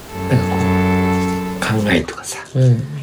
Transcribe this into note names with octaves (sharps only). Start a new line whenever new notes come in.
F#2 A4